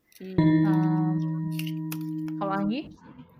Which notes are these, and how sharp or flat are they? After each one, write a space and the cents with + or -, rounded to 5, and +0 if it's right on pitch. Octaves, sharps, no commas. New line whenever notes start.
E3 -30 D#4 +0